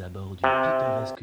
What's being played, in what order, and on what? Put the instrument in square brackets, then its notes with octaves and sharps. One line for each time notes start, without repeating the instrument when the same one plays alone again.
[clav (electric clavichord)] C3